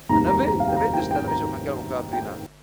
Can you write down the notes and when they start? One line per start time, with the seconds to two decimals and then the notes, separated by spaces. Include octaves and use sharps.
0.09 F1 D#2 D#3 G3 A#3 A#5
0.27 A#5
0.43 A#5
0.60 F5
0.68 G5
0.77 A#5
0.93 G5
1.11 G5
1.27 A#5
2.13 G5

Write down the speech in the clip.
הנביא. תמיד יש את הנביא שמחכה למוחי הפינה.